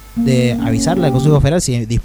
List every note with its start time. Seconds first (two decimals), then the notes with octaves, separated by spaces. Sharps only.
0.17 A#3
0.59 C#4
0.97 G4
1.20 F#3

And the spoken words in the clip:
de avisarle al Consejo Federal si,